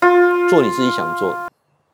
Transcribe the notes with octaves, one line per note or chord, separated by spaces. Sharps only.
F4